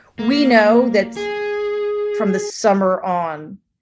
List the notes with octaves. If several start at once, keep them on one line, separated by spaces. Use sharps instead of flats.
A#3
G#4